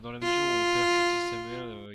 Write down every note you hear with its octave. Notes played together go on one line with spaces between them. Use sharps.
F4